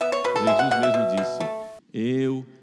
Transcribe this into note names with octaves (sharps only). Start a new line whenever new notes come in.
B3 E5
C#5
B2 B4
A4
G#3 E5
F#5
B2 F#5
E5
B2
B2
A3